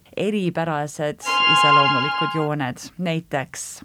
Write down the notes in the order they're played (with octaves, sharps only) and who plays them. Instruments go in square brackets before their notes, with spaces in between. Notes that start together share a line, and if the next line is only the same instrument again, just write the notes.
[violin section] G#5 C6 F6